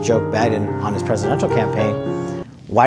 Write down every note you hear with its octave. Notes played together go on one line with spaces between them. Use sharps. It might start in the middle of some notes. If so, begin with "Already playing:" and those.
Already playing: G2 D#3 G#4
D#3 A#4
G2
C3
F3
C2 G4
C2 A#4
C#3 C#5
F3